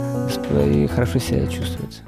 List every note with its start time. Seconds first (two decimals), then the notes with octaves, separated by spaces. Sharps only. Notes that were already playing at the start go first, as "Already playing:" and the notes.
Already playing: B2 C#4
0.15 B3
0.52 F#2
0.91 F2
1.27 F2 B3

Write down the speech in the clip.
и хорошо себя чувствует.